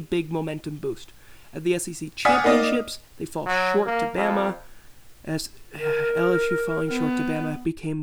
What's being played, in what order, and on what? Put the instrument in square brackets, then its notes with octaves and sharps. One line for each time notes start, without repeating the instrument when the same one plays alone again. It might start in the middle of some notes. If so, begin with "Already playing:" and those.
[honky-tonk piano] D5 F#5 G#5 D#6 F6 B6
A#3 D#4 D5 D#5
[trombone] F#3
A#3
F2
[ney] A#4
[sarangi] B3